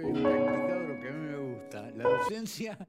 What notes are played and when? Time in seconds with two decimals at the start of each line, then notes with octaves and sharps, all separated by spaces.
0.03 C#3 B3 D#4 G#4
0.25 C#5
0.48 C#5
2.05 B4